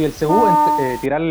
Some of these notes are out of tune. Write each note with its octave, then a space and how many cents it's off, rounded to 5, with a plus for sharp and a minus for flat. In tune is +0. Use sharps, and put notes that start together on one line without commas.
D4 +45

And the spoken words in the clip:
y el Cebú eh, tirarle